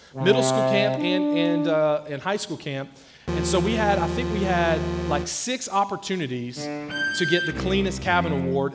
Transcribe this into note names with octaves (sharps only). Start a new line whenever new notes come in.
C3
D4
D#2 F3
D3
G6
C2
F2